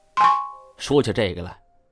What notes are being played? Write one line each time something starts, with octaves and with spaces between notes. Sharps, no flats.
G#5 C6 C#6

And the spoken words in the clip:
说起这个来，